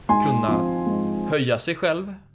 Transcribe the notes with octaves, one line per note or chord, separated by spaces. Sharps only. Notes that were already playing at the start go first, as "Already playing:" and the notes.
G#2 G#5 C6
F3 C4
G#2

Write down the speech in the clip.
kunna höja sig själv?